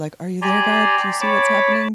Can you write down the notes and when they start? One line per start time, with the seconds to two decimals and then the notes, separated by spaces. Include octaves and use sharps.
0.42 G4 D5 G#5 A#5 C6
1.21 C#5 A5 B5 D6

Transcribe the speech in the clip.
like, Are you there, God? Do you see what's happening?